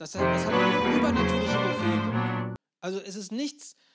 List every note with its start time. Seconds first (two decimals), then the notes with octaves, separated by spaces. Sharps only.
0.17 F2 C3 D#3
0.49 A#2 F#3 B3 D4 B4
0.82 E2 B2 G3 A#3
1.13 E2 C#3 F#3 C5
1.46 B2 G3 A#3 D4
1.79 G#2 F3 A3 D4
2.10 A#2 F#3 B3 D4